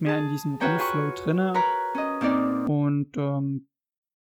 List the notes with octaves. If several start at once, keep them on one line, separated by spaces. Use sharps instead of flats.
G#4 A5
F4 F#4 B4 C#5 G5 A#5
F4 F#4 G#5 B5 C#6
A#4 B4 C#5 A#5 B5
C#4 D#5
A#2 C4 D#4 D5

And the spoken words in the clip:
mehr in diesem Rennflow drinne. Und ähm,